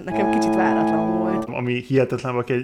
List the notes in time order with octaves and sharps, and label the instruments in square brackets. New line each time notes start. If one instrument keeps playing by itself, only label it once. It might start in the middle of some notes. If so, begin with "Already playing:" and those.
[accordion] A2 [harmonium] E4 G#5
[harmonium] D3 D5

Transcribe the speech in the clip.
Nekem kicsit váratlan volt. Ami hihetetlen